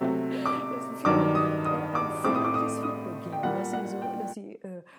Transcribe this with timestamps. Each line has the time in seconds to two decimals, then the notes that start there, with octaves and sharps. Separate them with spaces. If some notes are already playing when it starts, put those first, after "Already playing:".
Already playing: C3 F#3 A3 C4
0.46 D6
1.05 G2 D#3 F#3 D6
1.35 D#6
1.65 D#6
1.95 D6
2.24 A2 A3 C4 D6
2.35 D#6
2.44 D6
2.54 D#6
2.83 D#6
3.32 G5
3.43 A#2 G3 A#3 F#5
3.73 F#5
4.02 G5